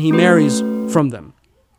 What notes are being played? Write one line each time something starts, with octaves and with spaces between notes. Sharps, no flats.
A3 C#4 F#4 B4